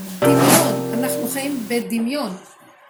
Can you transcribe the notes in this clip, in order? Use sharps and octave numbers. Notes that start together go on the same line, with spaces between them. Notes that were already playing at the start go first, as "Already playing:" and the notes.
C3 F3 A#4 D5 G5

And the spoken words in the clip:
דמיון, אנחנו חיים בדמיון.